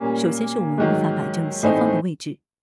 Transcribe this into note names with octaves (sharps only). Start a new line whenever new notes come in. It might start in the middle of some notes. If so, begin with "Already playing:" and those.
Already playing: A#2 G3 A#3 C#4
G#2 D#3 F#3
A2 E3 A3 C4 D#4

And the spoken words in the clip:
首先是我们无法摆正西方的位置，